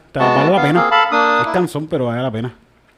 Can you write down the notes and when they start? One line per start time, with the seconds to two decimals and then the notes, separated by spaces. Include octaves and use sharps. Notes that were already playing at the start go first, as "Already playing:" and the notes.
0.20 G#3 B3 F#4 A5
0.57 B3 F5
0.76 A#3 C4 G#4 F5
0.91 A4 F5 A5 B5
1.12 A#3 D4 D#6
1.46 E4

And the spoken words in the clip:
Está- vale la pena. Es cansón, pero vale la pena.